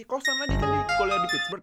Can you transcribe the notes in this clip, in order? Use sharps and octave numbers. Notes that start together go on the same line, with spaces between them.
A#6
G1
G#4
F5
D#6
A6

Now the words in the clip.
kosan lagi kan di kuliah di Pittsburgh